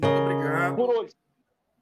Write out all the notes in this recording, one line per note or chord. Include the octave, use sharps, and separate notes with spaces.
C#3 A#4 D#5